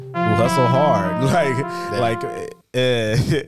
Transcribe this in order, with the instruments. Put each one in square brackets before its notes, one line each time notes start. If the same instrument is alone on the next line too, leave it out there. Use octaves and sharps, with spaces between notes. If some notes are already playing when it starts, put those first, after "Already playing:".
Already playing: [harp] C3
[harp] F3 [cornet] F4
[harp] F#3
[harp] F#3 [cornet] E4
[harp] F3
[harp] F#3 [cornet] E4
[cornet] D#4
E4
F4